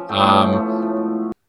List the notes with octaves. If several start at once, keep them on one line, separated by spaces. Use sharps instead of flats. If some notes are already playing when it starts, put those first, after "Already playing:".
Already playing: F3 C#4 F4
A2 A3
A2 B3
G#3
A2 A3
F3 A3
F3
A2
G#2